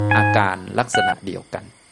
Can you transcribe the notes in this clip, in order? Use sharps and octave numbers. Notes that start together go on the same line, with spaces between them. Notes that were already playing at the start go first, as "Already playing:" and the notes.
Already playing: G#2
G#5
F#5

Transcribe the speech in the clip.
อาการลักษณะเดียวกัน